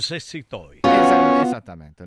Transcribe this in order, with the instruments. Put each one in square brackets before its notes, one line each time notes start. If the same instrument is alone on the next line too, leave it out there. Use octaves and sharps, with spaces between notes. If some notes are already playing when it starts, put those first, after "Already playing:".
[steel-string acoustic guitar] B3 F4 F#4 [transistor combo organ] C#4